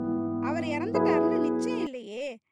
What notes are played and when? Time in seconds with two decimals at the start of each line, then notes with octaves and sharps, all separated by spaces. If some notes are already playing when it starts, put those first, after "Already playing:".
Already playing: G#2 E3 G3 B3
0.93 F#3 B3 E4 G#4 B4